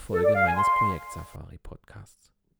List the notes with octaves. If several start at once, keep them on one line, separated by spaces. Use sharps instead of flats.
A4
D5
F5
G#5
C6